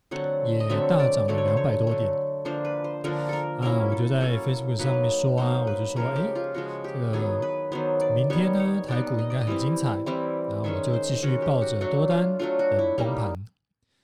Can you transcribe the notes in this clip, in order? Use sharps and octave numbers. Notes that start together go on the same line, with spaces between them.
D3 F#3 A3 C4 F#5
D#5
D3 F#3 A3 C4 E5
D5
D3 F#3 A3 D5
C#5
C5
C#5
D3 F#3 A3
D3 F3 A#3 D4 C5
B4
C5
D3 F3 A#3 D4 A#4
A4 A#4
F#3 A#3 C#4 E4 A#4
A4
F#3 A#3 C#4 E4 A4
F#3 A#3 D#4 B4
F#3 A#3 D#4 C5
B4
C#3 F3 G#3 A#4
G4
F4
C#3 F3 G#3 F#4
G4
D#3 F#3 B3 G#4
B4
D#3 F#3 B3 C5
D5
G3 B3 D#4 C#5
C#5
G3 B3 D#4 D5
D#5
D5
D#5
E3 G3 C4 E4
E3 G3 C4 E4
D#3 G#3 C#4 E5
C5
D#3 G#3 C#4 F#4
G4
F#4
F#3 A3 D4 F#4
F4
F#3 A3 D4 F4
F#4
E4
G3 A#3 D#4 E4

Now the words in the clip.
也大涨了两百多点，啊，我就在 Facebook 上面说啊，我就说，哎，这个明天呢，台股应该很精彩，然后我就继续抱着多单等崩盘。